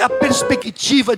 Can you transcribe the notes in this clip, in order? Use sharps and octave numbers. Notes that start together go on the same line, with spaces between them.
C5
C#5
C#5
B4